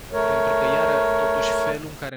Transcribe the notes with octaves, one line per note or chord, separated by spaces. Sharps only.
A3 A#4 C#5